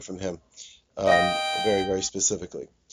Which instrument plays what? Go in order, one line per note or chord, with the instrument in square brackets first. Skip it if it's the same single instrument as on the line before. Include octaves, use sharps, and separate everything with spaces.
[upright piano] D#5 F5 A#6 [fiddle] G5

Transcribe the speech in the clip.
from him, um, very very specifically.